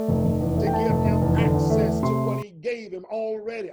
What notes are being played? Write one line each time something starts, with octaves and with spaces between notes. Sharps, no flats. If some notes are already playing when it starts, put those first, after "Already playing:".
Already playing: A3 D5
F1
F1
E2
A3
G5
A3 A5
F1
F1
E2
D3
E2
A3
A3
C3 C6